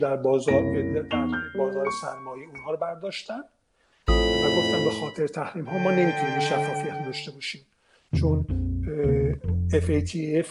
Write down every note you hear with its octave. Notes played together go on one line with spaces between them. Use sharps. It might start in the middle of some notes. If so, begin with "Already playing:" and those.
F#1 C2 E4 C#5 A#6 D7
E2 D#4 C#6 C7 F7 G7
F6 G6
G3
C#6 C#7
C#7
A1 F2 A2 B5 D#6
D3 G5
E2 C3 D#3
A#1 F2 C4
D2 C3 A#3
F1 F2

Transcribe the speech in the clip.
در بازار در بازار سرمایه اونها رو برداشتن و گفتم به خاطر تحریم ها ما نمی‌تونیم این شفافیت داشته باشیم. چون FATF